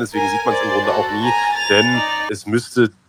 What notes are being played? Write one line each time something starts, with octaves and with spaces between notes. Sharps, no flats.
A#4 G#5
C5 D5
F#4 A4
G#5 A#5
A6 F7
D#4 D5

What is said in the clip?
Deswegen sieht man es im Grunde auch nie, denn es müsste